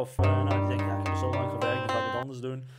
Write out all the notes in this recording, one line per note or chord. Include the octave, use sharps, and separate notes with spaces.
F#2
G2 D#3
G3
D#3
F#2 D#3
G2 G3
G#2 C4
G2 C4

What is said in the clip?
Of nou, die denkt, ja, ik heb al zo lang gewerkt, nu ga ik wat anders doen.